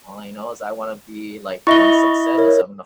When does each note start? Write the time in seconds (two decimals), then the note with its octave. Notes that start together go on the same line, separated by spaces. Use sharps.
1.67 E4 D#5 E5 C#6 A#6 G7
2.38 A#4 C#5